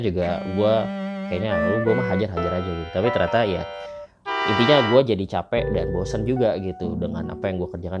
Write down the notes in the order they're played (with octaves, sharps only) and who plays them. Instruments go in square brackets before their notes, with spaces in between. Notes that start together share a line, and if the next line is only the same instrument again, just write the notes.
[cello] G3
[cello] A3 [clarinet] D5
[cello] F#3 [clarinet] B4
[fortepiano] A4 E5 [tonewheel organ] B4 F5 G5 [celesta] E6
[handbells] D5 E6 [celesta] F#5 B5 B6
[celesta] A#5
[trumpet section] E4 F#4 G4 A#4 B5
[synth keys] A1 C#3 G4 A#4 B4 A6
F#5
A#2 F3 G#3 A#3
F#4